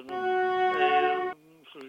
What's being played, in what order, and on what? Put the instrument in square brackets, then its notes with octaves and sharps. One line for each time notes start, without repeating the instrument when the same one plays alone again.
[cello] F#4